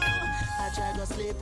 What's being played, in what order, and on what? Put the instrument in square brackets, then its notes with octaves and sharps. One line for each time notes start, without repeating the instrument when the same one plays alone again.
[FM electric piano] G#5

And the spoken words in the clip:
I try go sleep